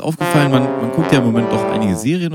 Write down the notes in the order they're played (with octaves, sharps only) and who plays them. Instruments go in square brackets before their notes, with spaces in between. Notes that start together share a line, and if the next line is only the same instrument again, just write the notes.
[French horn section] C3 C#4 [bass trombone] F3
[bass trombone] C#3
F#2
[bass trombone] A2 [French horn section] G3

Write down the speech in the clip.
aufgefallen? Man, man guckt ja im Moment doch einige Serien